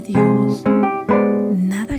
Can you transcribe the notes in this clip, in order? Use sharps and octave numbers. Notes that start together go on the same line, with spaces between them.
C3 G#3 G#4
G#3 C4 C#4
G4
G#3 B3 B4 C5 D5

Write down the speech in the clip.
Dios. Nada